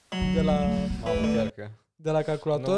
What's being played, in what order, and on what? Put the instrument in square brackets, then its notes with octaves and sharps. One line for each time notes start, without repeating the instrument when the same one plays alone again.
[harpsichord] F#3
[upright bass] D3
E3
G3
A3
A3
B3
[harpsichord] E3
[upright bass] A3
[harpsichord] D3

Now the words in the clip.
de la, Mamă, chiar că de la nu calculator.